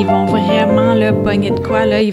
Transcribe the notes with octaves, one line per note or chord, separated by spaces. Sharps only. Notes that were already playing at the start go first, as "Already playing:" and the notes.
Already playing: G2 A5
F5
F3 C4
D5
A1 C5
G2 D3 A3
F1 A#4
C5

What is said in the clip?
ils vont vraiment là, pogner de quoi, là, ils